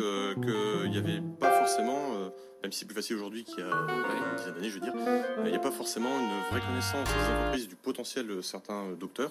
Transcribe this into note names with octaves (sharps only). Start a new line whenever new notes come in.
C4
B2
A5
F3
G#2
E3
G4 C5 F5
E4 E6
D#3 A4 C#6 F#6
B3 F#4 A4 F#5
F3 C#4 B4 A#5
A#2 C4 C#4 C5
F4
A#3
B3
C5
A3
F4
A#4 F#5
G2 A#3
A1 D#3 G#3 D4 F4